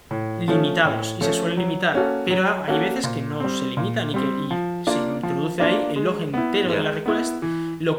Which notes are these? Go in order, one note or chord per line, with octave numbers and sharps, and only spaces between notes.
A2
F3 A3 C#4
A2
F3 A3 C#4
F#3
A#3 C#4 F#4 A4
F#3
A#3 C#4 F#4 A4
A#2
G3 C4
A#2
G3 C4
F3
A#3 D4 F4
F3
A#3 D4 F4
G#3
B3 E4
G#3
B3 E4
E3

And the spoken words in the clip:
limitados y se suelen limitar, pero hay veces que no se limitan y que y se introduce ahí el log entero de la request, lo